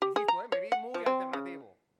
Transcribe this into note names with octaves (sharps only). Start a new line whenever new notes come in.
G4
G#4
A#5
C#5
F#5
F3
C4
C#3